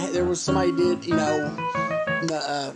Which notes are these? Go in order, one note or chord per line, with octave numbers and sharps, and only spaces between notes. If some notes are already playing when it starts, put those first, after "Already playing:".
Already playing: C#4
E2 D#3 F#3
E2 D#3 F#3 C#4
A2 E3
A2 E3 D#4
F#4
A2 E3
B4
A2 E3 C#5
D#5
A2 E3 C#5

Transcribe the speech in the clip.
there was somebody did, you know, uh,